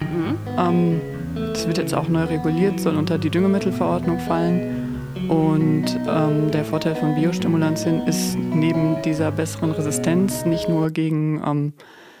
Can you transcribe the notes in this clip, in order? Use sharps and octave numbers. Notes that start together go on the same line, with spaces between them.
D#3
G#2
B3
G#3
C#3
E2
A3
E3
C#3
E2
B3
E3
F#3
G#2
G#2
A3
B2
E2
B3
G#3
B2
C#2
C#2
F#3
F#3
B2
D#4
A3
G#3
A2
D#4
B3
F#3
A2
D#4
B3
F#3
B2
E4
C#4
D#3
G#2
C#4
G#3
B2
C#2
D#4
G#3